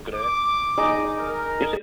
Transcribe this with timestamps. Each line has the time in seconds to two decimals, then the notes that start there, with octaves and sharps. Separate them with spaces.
0.14 D6
0.78 D#4 G#4 D#5
1.19 A#4